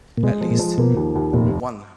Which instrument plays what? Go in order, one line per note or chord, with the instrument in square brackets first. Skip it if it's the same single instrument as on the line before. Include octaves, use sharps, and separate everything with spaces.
[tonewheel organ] A#2
[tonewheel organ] B2 [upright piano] G#3
[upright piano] F3
[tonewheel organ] A#2
[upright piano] F3
[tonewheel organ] B2 [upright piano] A#3
[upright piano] D#2
D#2
[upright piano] F1 [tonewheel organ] A#2